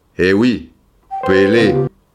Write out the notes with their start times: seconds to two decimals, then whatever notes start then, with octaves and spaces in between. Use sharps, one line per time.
1.11 G5
1.23 B4 C5
1.58 C#3 B3 F4
1.72 G4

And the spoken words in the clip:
Eh oui, Pelé,